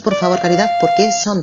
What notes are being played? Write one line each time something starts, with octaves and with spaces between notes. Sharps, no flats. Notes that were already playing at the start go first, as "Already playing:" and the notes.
D5
E5
F5
F5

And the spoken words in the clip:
por favor, Caridad, por qué son